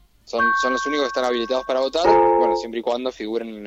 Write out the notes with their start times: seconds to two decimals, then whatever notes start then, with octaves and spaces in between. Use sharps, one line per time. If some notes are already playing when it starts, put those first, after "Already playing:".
0.39 C#6 G6
2.05 F4 A4 C5 G#5 A#5